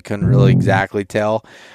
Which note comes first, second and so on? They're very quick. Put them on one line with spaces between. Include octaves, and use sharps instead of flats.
F3 A2 C3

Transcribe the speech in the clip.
couldn't really exactly tell.